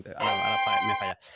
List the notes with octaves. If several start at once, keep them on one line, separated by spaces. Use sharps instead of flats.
G5 C6